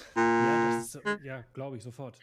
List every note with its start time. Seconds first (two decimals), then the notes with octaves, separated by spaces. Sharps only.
0.17 A#2
1.06 G#3